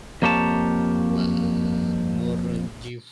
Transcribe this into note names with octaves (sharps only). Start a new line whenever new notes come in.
F2 A#3 G4 C#5 A5